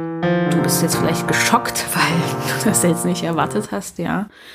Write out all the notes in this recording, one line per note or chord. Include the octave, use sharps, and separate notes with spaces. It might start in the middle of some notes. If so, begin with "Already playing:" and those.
Already playing: E3
F3
D3
C3
A#2
A#2
D3
C3
A#2
C3
A#2
C3